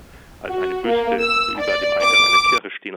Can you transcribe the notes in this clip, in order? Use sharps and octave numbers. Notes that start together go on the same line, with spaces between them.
F#4
A#3
E6
D5
D6